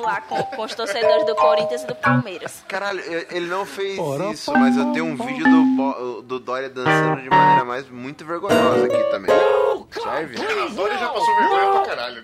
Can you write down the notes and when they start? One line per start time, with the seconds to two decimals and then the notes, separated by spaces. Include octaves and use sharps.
0.03 A5
0.31 G5
1.01 A4 D#5 E5 B5
1.37 D#5 G5 A5 A#5 C6
2.03 C3 B3 D5 C#6 F#6 G#6
4.55 B3
5.45 C4
6.86 D#3 G4 D5
7.31 D3 F#3 A#5
8.49 G#2 E3 A#3 D#4 A4 A#5
8.71 D3 F#3 A#3
8.90 C#5 D5
9.28 G#4 A4 C5 C#5 D#5 F5
11.19 A#5
11.50 G4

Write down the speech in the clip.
lá com, com os torcedores do Corinthians e do Palmeiras. Caralho, eu- ele não fez Poró, isso, pó, mas eu pó, tenho um pó. vídeo do, do Dória dançando de maneira mais muito vergonhosa aqui também. No, God, Serve? A please, Dória já passou vergonha no. pra caralho,